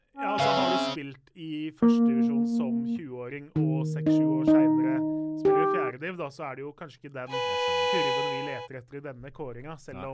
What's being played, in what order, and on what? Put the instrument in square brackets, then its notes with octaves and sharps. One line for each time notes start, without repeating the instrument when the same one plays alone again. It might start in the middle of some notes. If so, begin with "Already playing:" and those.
[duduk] C#4
[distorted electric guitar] C#3 [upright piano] B4 F5 [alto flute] E5
[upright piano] C4
[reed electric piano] A#3
[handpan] D#3
D#4
D#4
G4
[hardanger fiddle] B4 G#5